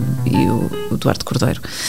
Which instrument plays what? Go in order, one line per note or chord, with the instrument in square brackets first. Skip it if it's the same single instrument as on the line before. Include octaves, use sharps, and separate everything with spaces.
[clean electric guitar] C3
B2
A5
F3
G#4